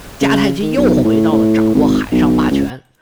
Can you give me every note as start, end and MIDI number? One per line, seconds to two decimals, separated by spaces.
0.21 0.54 49
0.62 0.72 51
0.77 1.01 35
1.04 1.30 45
1.32 1.70 45
1.75 1.99 32
2.12 2.47 35
2.51 2.64 37